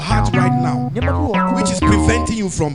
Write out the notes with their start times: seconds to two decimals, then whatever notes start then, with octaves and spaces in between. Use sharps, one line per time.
0.10 G1 A2 G#5
0.34 A#2 C#3 B3
1.02 F2
1.34 F#3 B5 E6
1.82 D#2 D#4 C6